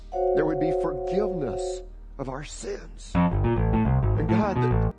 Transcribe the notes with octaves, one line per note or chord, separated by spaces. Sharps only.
F#4 C5 C#5 F5 F#5
F2
G1
A#2
A1
A2
C2
G#1
A1
A2
D#2
B2
A1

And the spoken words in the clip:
There would be forgiveness of our sins. And God, that